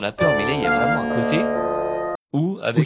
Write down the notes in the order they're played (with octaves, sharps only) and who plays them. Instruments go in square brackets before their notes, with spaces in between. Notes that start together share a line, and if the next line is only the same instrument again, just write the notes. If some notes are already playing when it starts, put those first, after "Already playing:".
[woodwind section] D2 [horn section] D5
[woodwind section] A#3 [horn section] F5
[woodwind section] D2 [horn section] D#5
[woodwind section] F3